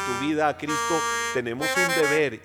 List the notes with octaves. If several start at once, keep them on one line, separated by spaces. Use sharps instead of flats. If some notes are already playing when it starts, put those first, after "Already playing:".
Already playing: G3
A#3
C4
C#4
C4
C#4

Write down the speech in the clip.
tu vida a Cristo, tenemos un deber.